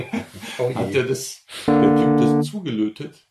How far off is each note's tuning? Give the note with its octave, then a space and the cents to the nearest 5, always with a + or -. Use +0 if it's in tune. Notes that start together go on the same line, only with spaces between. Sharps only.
D3 +0 A#3 +0